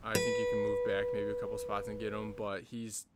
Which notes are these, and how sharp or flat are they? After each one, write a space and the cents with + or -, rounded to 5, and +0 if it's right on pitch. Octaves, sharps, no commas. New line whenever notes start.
B4 -15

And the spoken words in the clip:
I think you can move back maybe a couple spots and get him, but he's